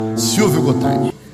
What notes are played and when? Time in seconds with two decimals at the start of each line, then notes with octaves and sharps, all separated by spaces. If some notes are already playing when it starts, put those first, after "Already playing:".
Already playing: A2
0.16 A#2
0.38 B2
0.56 B2
0.61 C3
0.84 C#3